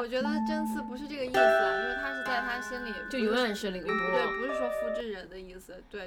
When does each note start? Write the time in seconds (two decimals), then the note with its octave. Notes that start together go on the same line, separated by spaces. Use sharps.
0.21 A3 A5
1.34 G4 E5 F#6 G6 A6
2.25 G#3
3.89 G4 E6 A#6 D7
4.49 D5 D#5 D6